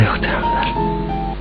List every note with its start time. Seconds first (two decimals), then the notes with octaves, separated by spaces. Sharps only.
0.09 A2 F3 G#3 G#5
0.43 A#5
0.75 C#3 E3 G#3 A5
1.09 G5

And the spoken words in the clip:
yok